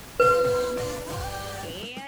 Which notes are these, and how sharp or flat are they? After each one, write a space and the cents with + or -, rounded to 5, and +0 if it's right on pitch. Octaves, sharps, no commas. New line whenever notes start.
B4 +5